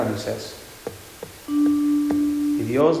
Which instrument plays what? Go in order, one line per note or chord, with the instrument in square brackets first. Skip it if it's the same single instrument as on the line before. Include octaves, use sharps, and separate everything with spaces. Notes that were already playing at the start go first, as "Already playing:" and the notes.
[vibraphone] D4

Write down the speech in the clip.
a Moisés. Y Dios